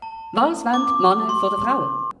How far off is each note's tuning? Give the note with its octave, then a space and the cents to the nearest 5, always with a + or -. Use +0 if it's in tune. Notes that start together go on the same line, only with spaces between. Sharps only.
A5 +35
D6 +5
C6 +30